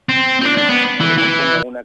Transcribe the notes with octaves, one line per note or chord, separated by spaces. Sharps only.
C4
C4
D4
D4
B3
E3
E3